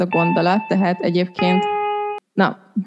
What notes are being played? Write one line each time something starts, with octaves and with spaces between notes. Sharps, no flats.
A5
G#4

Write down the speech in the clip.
a gondolat, tehát egyébként, na,